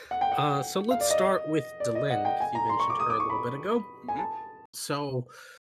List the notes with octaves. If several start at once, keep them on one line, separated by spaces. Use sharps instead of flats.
F#5
G5
F#5
F5
D5
D#5
D#5
D5
D#5
F#5
G5
G#5
A#5
C6
C#6
D6
D#6
D6
C#6
B5
G#5
A5